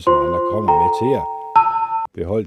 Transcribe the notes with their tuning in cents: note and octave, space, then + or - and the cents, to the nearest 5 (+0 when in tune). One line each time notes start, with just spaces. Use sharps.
F4 +0 C5 +0 C6 +0
A4 +0 G5 +0 A#5 +0
A5 +35 E6 +0